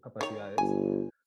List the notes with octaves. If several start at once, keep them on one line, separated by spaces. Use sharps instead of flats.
D#3 C#5
G1 G#5